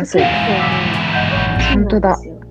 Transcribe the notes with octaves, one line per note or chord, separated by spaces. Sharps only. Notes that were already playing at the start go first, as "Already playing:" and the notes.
E2 G#2 F5 F#5
D6 E6 B6
D#5 F#5 G6
A3 F4